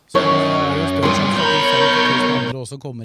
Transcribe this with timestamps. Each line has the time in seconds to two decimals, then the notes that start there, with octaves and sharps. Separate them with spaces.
0.15 F#2 C#5
1.03 G2 A#2 C6 D#6
1.36 B1 A#4 C#5 B5 G6